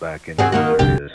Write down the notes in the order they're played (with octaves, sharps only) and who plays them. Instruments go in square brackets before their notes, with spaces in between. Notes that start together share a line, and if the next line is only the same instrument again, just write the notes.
[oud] C4 F#4 G#4
D#3 A#3 F#4
[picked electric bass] F1 C2 D3 [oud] G4